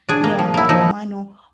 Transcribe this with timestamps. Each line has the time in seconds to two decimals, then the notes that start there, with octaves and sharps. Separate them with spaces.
0.09 D4 G#4
0.24 A#3
0.39 F3
0.54 A#3 E4
0.69 F3 D#4